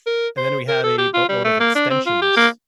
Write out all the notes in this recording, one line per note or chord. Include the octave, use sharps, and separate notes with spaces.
A#4
C5
A#4
A4
G4
F4
G3
A3
A#3
D4
C4
F4
G4
A#3